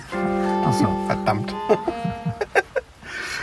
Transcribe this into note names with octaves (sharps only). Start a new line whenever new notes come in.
G3 F4 C5
A4
G#3 A5
A#3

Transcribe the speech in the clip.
Achso. Verdammt.